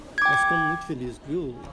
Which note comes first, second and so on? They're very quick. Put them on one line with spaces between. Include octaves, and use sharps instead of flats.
G#6 D6 G5